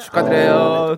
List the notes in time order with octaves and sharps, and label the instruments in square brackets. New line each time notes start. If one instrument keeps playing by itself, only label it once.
[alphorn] A2 [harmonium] C3 D4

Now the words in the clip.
축하드려요,